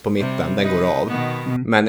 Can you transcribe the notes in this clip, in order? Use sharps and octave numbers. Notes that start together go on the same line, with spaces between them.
C3 G3
D#4 B4
B2 D#3 B3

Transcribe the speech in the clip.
på mitten, den går av. Men